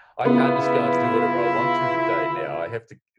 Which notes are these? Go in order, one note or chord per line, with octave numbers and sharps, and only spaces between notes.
C#3 B3 E4 F4